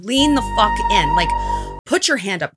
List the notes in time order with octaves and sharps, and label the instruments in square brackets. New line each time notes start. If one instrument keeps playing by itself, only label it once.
[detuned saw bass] G1 [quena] A#5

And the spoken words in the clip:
Lean the fuck in. Like put your hand up.